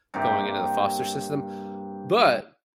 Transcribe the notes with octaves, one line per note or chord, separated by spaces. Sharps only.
G2 C3 A#3 G4